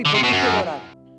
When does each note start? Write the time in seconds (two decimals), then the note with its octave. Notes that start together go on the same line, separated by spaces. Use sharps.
0.06 D3
0.15 C3
0.24 B2
0.32 F#2